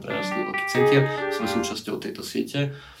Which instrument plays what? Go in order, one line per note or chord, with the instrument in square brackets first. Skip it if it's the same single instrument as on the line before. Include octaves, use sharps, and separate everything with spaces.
[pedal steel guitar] D4
G4
G4
[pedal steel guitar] D#4 [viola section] G#4
[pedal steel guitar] D#4
[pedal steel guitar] D4 [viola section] G4
[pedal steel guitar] F4